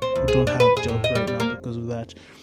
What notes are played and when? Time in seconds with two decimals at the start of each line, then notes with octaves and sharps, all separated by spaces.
0.02 C4
0.15 E2
0.28 G#4
0.47 D4
0.60 B4
0.77 G#4
0.88 A2
1.04 D#5
1.15 G3
1.27 G3
1.40 A#3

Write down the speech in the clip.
who don't have jobs right now because of that.